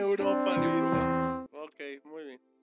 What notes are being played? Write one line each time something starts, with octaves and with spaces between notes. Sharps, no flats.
C4 D4
E3
E2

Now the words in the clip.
Europa, En, dice. Europa. ok, muy bien.